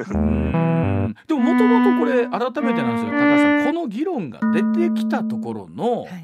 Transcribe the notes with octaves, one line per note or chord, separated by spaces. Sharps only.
D#2
E3
G2
B3
A#3
D4
A3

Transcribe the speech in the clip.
うんでももともとこれ改めてなんですよ高橋さんこの議論が出てきたところの